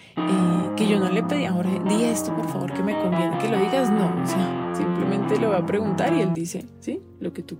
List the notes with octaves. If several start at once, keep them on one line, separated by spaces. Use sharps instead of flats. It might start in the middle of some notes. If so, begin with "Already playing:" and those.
F3 D#4
G#2
G#2
F3
F3
G#2
G#2
F3
F#2 D#4
E4
D#4
F#2
E3
C#3
F#2 C#4
F#2 D#4
E3 E4
C#3 F4
F2 F#4
F2
F3
C3
E4
F2 F4
F2
F3
C3
E3
G2
G2
E3
E3 E4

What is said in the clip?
eh, que yo no le pedí a Jorge, di esto por favor que me conviene que lo digas. No, o sea, simplemente le voy a preguntar y él dice, sí, lo que tú